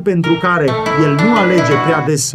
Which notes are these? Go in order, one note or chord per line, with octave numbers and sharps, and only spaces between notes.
A#4
A3
E4
D4
B4
E4
F#4